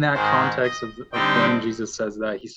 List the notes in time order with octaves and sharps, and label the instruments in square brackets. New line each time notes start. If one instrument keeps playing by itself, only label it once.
[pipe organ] G#2 D#3 G#3 C5
D#5
D3 G3 C4 D#4 G5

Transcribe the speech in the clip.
that context of, of when Jesus says that, he's